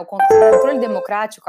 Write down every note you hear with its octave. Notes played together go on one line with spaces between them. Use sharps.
G5
A4
E5
C5